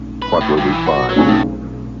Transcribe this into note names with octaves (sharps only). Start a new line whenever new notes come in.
B4
A2
G2
E3
F#4
F#3
A2